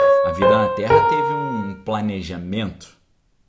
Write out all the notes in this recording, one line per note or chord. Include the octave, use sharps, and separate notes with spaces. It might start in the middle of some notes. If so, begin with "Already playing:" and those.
Already playing: C#5
C5
A#4